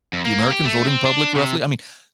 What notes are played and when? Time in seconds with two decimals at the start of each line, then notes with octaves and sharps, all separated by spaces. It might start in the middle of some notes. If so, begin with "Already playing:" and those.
0.13 F2
0.25 A#3
0.51 G4
0.65 A3
0.87 C4
1.06 D4
1.35 C3